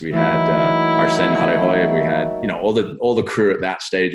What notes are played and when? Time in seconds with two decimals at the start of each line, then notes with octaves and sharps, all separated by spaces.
0.13 E3 F#3 A3 A#3 D#4 E4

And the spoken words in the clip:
We had uh, Arsene Harehoe. We had, you know, all the all the crew at that stage.